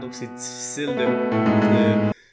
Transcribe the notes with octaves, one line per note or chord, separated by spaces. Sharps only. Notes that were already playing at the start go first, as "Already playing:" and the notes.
Already playing: B2
B3
A3
B2 B3
A2 A3
G#2 G#3
G#3